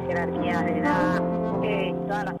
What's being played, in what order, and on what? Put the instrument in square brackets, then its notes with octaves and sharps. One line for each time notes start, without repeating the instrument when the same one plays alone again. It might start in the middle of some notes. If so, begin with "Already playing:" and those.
Already playing: [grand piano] F1 F2 C3
G2 F3 A#3 D#4
[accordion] D4
[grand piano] C2 C3 F3 [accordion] D#4
[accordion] A3
A3
A3
[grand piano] D2 C3 F3 [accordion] G3
[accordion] A3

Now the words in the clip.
jerarquías de edad eh, y todas las